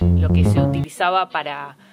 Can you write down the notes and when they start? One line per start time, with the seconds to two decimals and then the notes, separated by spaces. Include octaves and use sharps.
0.01 F2
0.30 F2
0.45 G#2
0.57 C#3